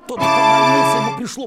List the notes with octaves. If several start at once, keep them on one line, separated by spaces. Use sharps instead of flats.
C#3 E4 A5 D6